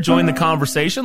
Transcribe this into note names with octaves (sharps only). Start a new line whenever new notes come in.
C4 D#5 E5